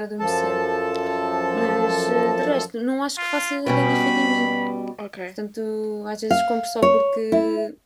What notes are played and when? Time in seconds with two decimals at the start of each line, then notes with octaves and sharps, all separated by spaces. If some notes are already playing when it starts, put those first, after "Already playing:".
0.20 F#2 F3 A4 A5
3.17 F4
3.66 B2 G3 C#4 B5
6.31 F5
6.82 C#5
7.32 E4